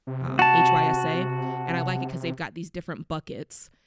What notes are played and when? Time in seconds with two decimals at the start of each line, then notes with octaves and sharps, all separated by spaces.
0.07 C3
0.39 F#4 A5